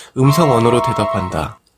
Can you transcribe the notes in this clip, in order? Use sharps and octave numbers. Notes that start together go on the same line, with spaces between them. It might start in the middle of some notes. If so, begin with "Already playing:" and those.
E5 A#5 C6 C#6 E6